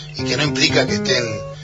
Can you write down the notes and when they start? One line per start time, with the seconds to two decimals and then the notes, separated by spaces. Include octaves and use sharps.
0.19 C3
0.32 B3
0.47 C3
0.70 C3
0.88 G#3
1.07 C#5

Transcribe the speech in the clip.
y que no implica que estén